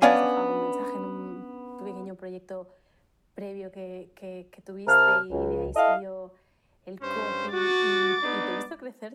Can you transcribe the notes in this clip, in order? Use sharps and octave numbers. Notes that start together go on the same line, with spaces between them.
B3 C#4 D4 D5 F5 G#5
C3 A#4 A5 F6
C#2
E4 A4 D#5 F5
G2 C#4 C5
F#4 D6 A6
B3 D4 D#4